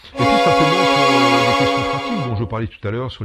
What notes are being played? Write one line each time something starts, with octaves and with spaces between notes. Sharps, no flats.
C#4 G#4 B4 F5 C#6 F6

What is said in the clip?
Et puis simplement pour euh, des questions pratiques dont je parlais tout à l'heure sur